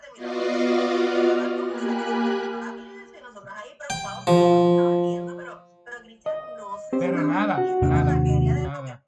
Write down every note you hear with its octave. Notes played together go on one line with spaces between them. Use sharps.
B3 F4 F#4 D5 D#5 F5
A#3 G4 A#4 G#5 B5 F#6
G5
F3
D#5
C4 G4 C5
D4
F#4 F#5
D#2 C3 D4